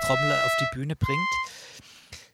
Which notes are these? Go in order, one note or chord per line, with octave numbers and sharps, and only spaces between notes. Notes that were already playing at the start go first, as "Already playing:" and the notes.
Already playing: E5
C6